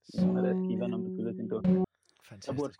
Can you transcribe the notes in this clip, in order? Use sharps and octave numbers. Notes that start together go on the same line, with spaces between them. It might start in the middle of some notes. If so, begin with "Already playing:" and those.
F#3
F#3